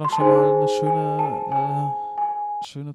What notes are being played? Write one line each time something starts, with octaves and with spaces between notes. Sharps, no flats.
C6
A5
D#4 G#4 C5 G#5
G#5
A5
G#5
G#5